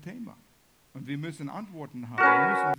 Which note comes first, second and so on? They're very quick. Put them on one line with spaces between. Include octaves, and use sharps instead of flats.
F#4 A#4 C#4 B4